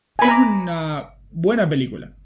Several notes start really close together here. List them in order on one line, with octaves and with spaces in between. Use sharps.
G#5 B5 B4 A#5 D6